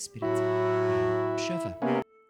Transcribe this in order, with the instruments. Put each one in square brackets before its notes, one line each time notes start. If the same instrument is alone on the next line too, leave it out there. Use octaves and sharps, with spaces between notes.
[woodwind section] A2 F#3 F#4 [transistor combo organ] E4
[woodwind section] C3 [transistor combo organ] A#3 B3 C#4